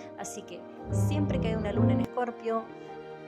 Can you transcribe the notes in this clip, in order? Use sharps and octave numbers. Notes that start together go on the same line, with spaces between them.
D2 G#2 G3
B1 E2
A2 A#3 C4